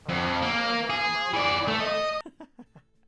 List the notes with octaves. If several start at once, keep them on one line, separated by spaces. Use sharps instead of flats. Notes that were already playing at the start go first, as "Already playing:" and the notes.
F2
A#3
G#4
E3 D5
A3
D#5